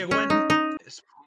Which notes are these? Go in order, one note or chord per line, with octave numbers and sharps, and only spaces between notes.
C#4
D#4
D#4